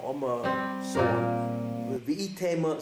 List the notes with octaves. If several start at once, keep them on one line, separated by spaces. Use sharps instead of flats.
G3 C4
A#2 A#3 A#4